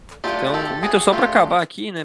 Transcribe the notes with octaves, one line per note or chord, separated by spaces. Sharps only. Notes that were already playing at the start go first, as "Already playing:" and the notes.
F#3 A3 D4 F4 G4
G4 A4
F#4 G#4
F#3 A3 D4 F4 G4